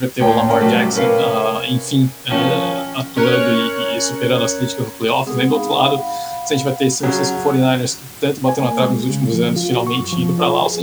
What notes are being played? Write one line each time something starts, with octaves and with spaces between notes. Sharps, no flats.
D2 A2 F4 C#5 G5
A2 C#4 A#4
C3 F#3 G3 A3
C3 C#4 A#4 B4 F5
D#3 F3 C#4
C#4 A#4 C#5 F#6 C#7
G#3 B3 C4 G#4 F#5 D#6
D#4 F5 B5
F5 F#5 B5
C#3 F#3
G#5
A#3
G#3
C#3
F3
F4
F#4
C#6
F#2
F3
F4
G#4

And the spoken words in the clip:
vai ter o Lamar Jackson, uh, enfim, uh, atuando e, e, superando as críticas no playoffs. Aí, do outro lado, se a gente vai ter San Francisco 49ers, que tanto bateu na trave nos últimos anos, finalmente indo para lá, ou se a